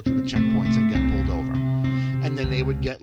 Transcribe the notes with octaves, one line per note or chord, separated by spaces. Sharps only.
C3 C4
C3 A3
C3 A3
C2 C4
C3
C3
C3 C4
C3
C#2